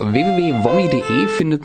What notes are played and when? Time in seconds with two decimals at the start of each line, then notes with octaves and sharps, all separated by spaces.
0.11 F5
0.66 C5
1.03 A4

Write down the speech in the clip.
www.wommi.de findet